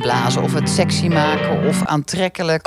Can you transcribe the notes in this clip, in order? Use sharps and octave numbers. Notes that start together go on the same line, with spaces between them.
A4
C3 F#3 A#3 D#4 G4
G2 D#3 G3
G2 D#3 F#3 A#3 A#4 D5
A4 C5
A#4 D5
F#3 A#3